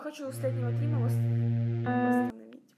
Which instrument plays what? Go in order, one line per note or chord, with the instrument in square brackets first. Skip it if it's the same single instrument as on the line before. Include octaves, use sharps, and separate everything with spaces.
[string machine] A#2
[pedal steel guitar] B3